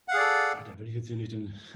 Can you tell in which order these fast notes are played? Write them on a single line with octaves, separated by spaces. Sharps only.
F#5 F5 G#4 D5 A4